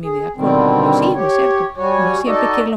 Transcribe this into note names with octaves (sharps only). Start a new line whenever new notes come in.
G#4
B2 D3 D#3 G3 C4
G4 C#5
G3 F#4 C#5 G#5
D#4 F#4 A4 D5 D#5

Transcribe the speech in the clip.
mi vida con los hijos, ¿cierto? Uno siempre quiere lo